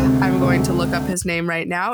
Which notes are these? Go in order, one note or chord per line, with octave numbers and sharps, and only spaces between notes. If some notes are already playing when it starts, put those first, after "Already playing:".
Already playing: D2 C3 G#3 C4
D2 C3 G#3 C4
D4